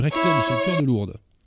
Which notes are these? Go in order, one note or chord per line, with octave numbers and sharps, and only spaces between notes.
E4 C#5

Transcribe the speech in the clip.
recteur du sanctuaire de Lourdes.